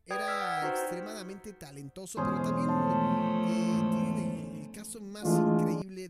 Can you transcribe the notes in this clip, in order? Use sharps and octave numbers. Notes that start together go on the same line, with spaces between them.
B4 D5 G5 D#6 G#6
E6 F6 B6
F#5
D#4 F#4 C5
E2 G#2 B2 C#4 G#4 C5
F3 A3 A5
E2 G#2
E3 G#3 A3 D4 F4